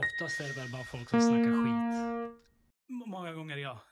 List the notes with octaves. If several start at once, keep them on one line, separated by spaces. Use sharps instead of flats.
A#6
A#3